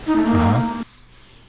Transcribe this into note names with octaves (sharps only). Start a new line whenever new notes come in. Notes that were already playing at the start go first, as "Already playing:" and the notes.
D#4
A3
A#3